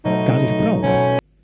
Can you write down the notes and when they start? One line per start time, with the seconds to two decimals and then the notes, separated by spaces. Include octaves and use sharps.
0.05 B2 F#3 A3 C4 D#4
0.83 B2 F#3 A3 C4 C#4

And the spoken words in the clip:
gar nicht braucht.